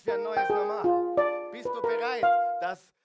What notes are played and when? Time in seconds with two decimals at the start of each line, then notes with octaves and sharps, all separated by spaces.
0.08 A#4
0.37 G5
0.50 G#4
0.84 F4
1.17 D5
1.65 B4
1.84 A#4
2.23 F5